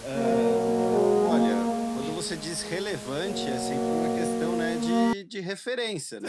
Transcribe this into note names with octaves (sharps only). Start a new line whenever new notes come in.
B2 F#3 A#3
A#3
G#3
A#3
G#3
B2 F#3 A#3
A#3